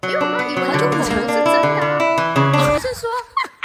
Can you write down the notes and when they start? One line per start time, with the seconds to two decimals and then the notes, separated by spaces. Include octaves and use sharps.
0.03 F#3
0.21 D4
0.39 B3
0.57 F#3
0.74 D3
0.92 A#3
1.10 A#3
1.28 D4
1.46 E4
1.63 D3
1.81 D3
2.00 E4
2.18 E3
2.36 C#3
2.53 D4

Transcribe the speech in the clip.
因为我妈以为那个恐龙是真的啊。我不是说。